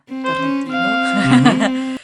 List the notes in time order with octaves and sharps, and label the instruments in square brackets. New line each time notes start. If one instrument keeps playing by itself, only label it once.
[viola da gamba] C4
[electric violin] C5
[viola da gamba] C#4
[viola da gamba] C4 [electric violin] F5